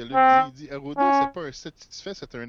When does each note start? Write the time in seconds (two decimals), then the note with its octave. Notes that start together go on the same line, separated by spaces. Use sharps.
0.14 C4
0.97 C#4